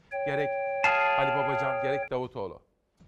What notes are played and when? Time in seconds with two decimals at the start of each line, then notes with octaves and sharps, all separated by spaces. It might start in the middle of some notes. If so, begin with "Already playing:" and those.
0.12 C#5 G5
0.84 G#4 F5 A5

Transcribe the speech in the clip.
Gerek Ali Babacan, gerek Davutoğlu.